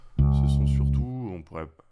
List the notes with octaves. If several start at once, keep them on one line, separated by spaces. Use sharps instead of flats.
C#2